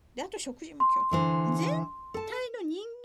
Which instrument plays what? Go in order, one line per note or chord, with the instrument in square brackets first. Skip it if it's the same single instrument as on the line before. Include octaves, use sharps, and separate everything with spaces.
[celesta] C6
[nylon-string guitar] D3 E3 C5
A4 A5